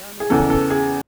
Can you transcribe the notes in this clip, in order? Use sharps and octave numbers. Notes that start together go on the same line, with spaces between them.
G#4
E2 C#3 E3 A4
A4
G#4